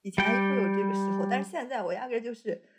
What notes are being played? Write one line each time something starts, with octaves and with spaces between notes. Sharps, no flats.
G3 G5